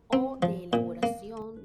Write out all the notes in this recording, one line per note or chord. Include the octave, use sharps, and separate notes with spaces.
C4
F3
A#2
A#3